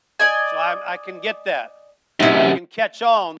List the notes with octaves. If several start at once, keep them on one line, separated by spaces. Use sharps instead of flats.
D5 D#5 G#5
F#2 C3 D#4 E4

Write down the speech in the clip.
So I, I can get that. I can catch on.